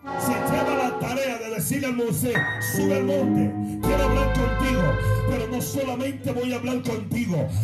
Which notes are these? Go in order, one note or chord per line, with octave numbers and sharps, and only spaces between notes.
F2 B2 C#4
A#6
G3
G#2
G#1 F#4 A4 C5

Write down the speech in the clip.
se lleva la tarea de decirle a Moisés, sube al monte, quiero hablar contigo, pero no solamente voy a hablar contigo,